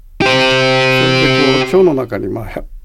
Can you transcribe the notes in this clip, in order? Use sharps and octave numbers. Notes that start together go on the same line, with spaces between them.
G4 C5